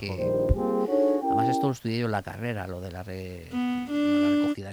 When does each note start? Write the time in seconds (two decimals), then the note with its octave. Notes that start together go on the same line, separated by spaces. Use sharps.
0.18 A#1 D#3 G3 C5
0.54 G3 A#3 C4 F4 G4 G#4
0.88 D4 D#4 F#4 G#4 A4 C#5
1.23 C#4 E4 G4 A#4 G5
3.52 B3
3.90 D4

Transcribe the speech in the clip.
que, además esto lo estudié yo en la carrera, lo de la re- no la recogida